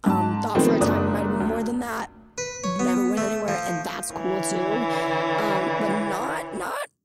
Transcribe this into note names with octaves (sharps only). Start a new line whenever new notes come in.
G#2 A5
D#3 F3 G#3 A3 B3 C4
F#1 D4 D#6
D2
B4
C#5
B3
A3
F3
D3 E3 C#5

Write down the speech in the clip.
Um, thought for a time it might have been more than that. Never went anywhere, and that's cool too. Um, but not not.